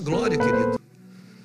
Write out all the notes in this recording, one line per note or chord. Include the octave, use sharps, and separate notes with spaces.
B3 A#4
A4
A#2 B4
C5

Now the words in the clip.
glória, querido,